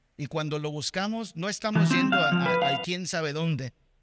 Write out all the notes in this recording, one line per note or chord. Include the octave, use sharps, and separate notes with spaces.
E3
C4
F5
F3
B4
F5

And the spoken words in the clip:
Y cuando lo buscamos, no estamos yendo al quién sabe dónde.